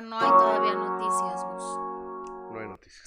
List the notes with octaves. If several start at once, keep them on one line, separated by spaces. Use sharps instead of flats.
F#3 A#3 C#4 C#6